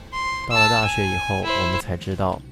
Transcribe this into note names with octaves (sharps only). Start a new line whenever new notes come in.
C6
A5 E6
G#5
E4 C5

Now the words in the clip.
到了大学以后，我们才知道。